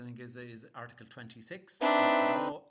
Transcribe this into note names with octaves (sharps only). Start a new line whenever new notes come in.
C4 D4 D#4 B4 E5